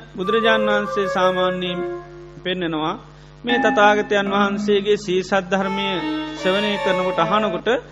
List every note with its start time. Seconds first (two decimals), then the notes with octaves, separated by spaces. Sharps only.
0.23 D6
0.42 C5
0.85 D6
1.01 C#5
1.22 C#5
1.61 F4
3.49 C4
4.27 G#3
5.61 A4
5.97 D#4
6.39 D5 A#5
6.74 C#5 A5
7.16 A3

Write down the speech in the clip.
බුදුරජාණන් වහන්සේ සාමාන්‍යීම් පෙන්නෙනවා මේ තතාගතයන් වහන්සේගේ සී සද්ධර්මය සවනය කරනකොට අහනකොට